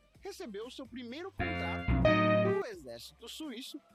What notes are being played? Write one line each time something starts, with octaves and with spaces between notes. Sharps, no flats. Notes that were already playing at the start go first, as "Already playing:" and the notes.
F2 F5
B1 F2
A2 F#3 D#4 D#5
G4